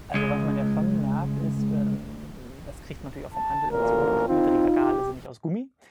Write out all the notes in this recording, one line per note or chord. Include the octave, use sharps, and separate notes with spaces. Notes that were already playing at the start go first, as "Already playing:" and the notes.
C#2 G#3
A5
A1 D2 A#2 A#4
C4 D#4 F4
G4